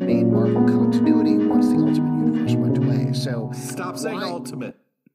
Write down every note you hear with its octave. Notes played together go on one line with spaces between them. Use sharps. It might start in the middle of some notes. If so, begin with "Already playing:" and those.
Already playing: F#3 C#4
A#2
G#3
B3
A#3
D#4
G#3
B3
D#3
D#4
A#3
B2
C#3